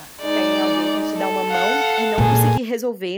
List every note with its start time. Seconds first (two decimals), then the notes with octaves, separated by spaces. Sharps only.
0.22 G#3 D#4 D5
1.18 A4
1.49 F5 F#5
2.18 A#2 G#4 A#4